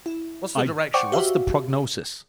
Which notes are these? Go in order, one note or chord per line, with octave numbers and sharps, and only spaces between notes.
E4
C5 D5 F#5 G5 C#6 D6
F#4 G4 E5 F5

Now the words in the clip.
What's the I- direction? What's the prognosis?